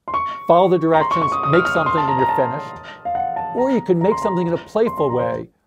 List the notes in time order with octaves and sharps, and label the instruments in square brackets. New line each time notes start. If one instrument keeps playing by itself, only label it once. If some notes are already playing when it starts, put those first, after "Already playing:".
[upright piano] C6
C#6
A#5
C6
C#6
C#6
D#6
D#6
F6
F6
D#6
C6
A5
A#5
A#5
A5
F5
F#5
A5
A#5
A#5
C6
A#5
C6
C6
A#5
C5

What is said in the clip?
follow the directions, make something, and you're finished. Or you could make something in a playful way